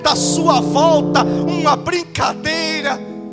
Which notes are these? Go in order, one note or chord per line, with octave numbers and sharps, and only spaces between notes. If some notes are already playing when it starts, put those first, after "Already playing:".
D3 F3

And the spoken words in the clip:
da sua volta uma brincadeira,